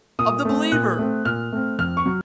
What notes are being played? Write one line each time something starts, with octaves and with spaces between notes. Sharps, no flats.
A#2 D#6
A3 C4
A#2 F#6
A3 C4
A#2 F6
A3 C4
F2 F6
C#6
F#3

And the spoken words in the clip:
of the believer.